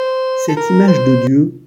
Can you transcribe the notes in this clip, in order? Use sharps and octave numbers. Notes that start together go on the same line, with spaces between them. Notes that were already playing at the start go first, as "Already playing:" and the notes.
Already playing: C5
A4
A#4
C5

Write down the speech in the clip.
cette image de Dieu